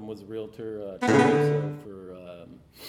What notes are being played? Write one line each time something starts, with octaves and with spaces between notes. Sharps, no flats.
B3
A2
C#3
B3
D3